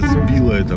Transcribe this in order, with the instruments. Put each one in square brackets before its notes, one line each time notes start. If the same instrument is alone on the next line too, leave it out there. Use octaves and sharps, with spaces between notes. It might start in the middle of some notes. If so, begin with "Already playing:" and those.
[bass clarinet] D4
C#4
D3
A3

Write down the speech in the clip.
сбила это,